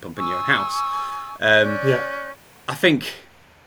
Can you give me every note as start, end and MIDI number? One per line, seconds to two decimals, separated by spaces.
0.17 1.34 80
0.17 1.34 85
0.17 1.34 87
0.17 1.34 88
1.60 2.29 61
1.60 2.29 74
1.60 2.29 90
1.60 2.29 91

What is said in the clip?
pump in your own house. Um, Yeah. I think.